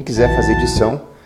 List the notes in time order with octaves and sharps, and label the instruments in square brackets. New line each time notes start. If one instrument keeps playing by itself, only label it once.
[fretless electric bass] A#1 D#2 [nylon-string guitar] E4 F#4 [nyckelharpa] A5